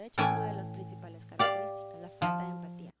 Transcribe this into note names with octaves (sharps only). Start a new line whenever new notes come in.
A2 E3 A3 C#4 G5 G#5
G4 D5 F5
F3